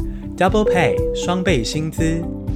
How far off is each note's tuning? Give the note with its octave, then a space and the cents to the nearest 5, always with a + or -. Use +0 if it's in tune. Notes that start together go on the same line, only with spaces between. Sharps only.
B4 -25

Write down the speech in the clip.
Double pay 双倍薪资